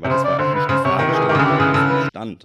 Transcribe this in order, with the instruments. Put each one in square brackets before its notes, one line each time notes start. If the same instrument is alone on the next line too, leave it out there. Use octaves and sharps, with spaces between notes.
[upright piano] C3
[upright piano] C#3 [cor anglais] C5
[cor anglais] D5
[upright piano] D3 [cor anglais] C5
[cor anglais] B4
[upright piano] C#3 [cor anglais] C5
[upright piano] C3 [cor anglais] C#5
[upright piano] D#3
E3
[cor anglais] G#4
[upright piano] E3
[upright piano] D#3 [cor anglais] G4
[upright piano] C#3
[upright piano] D3 [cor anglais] G#4
[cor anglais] G4
[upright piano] E3
[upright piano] C#3 [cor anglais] G#4
[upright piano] C#3 [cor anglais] A4
[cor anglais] B4